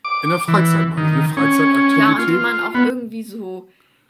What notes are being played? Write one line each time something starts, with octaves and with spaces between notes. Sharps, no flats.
D6
E3
D#3
C#4
F4
B3